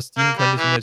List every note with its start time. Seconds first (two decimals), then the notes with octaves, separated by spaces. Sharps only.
0.17 A#3
0.37 G3
0.57 E3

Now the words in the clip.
Steam könnte ich in der